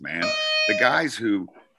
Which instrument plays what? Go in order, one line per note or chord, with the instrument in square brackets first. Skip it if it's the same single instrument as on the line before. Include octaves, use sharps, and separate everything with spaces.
[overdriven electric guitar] D#5